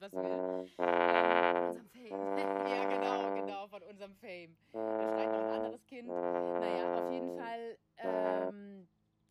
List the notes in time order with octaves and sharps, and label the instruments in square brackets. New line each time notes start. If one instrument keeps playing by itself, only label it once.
[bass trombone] F#2
F2
G2
A2
F2
F#2